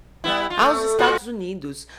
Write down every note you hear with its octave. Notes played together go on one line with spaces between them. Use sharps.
G3 B3 E4
F4
A3
A#2 F4 F#4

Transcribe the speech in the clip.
Ah, os Estados Unidos.